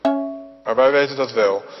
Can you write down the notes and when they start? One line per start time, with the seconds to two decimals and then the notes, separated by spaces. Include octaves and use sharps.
0.05 C#4 C#5 E5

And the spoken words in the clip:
Maar wij weten dat wel.